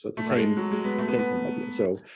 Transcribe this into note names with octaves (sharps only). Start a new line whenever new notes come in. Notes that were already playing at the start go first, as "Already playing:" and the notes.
A3
G#3
F#3
G#3
B3
A3
B3
B3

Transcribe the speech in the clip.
So it's the right. same, same thing idea. So,